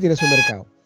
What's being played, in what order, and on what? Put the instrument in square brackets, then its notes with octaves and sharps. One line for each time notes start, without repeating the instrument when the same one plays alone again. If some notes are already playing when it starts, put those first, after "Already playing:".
[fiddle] G#5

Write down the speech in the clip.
tiene su mercado.